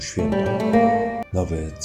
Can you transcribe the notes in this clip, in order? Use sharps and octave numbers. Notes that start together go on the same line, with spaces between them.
A3
G3
G3
A3
A#3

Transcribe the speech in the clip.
święto, nawet